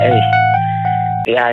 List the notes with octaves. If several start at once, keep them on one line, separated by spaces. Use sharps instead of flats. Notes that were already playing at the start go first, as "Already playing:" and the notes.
Already playing: A2 E3 F5
F#5
F#5
A2 E3 G5
F#5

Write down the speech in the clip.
eh, yeah,